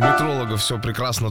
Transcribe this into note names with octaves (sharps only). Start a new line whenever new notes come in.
D4 F4 D5 E5 F#5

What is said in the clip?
метролога все прекрасно,